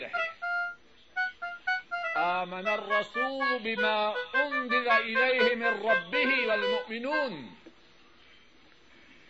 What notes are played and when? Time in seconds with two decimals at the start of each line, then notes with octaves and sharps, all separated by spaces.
0.14 F5
0.18 E5
0.43 F5
1.17 F#5
1.42 F5
1.68 F#5
1.92 F5
2.04 E5
2.15 F5
2.66 E5
2.91 C#5
3.15 D5
3.41 C#5
3.77 B4
4.15 B4
4.34 C5
4.52 D5
4.71 D5
4.90 C#5
5.15 C5
5.39 B4
5.63 C5
5.89 C5
6.14 B4
6.26 C5
6.37 B4
6.50 C5
6.62 B4
7.12 C5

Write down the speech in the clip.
رہے۔ آمن الرسول بما انزل الیہ من ربہ والمؤمنون۔